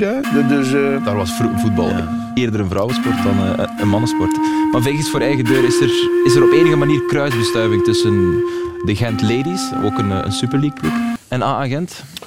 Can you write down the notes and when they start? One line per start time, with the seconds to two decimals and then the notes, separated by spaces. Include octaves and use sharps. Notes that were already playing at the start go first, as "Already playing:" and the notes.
0.24 A#3
2.89 A#3
3.03 C4
3.17 A#3
3.78 D#4
5.45 D#4
5.54 F4
7.31 F4
9.08 C4
10.84 A#3